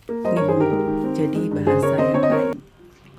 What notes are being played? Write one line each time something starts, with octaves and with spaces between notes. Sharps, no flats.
A#3
G3 C5 D#5
A#4 C#5
G2
G#4 C5
D#3 G4 A#4
G#3
D#3
C4
D#3
G#3
G2
C#3 G#4 C5
C#3 A#4 C#5
C4 C5 D#5
C4 C#5
D#5
C4 A#4 C#5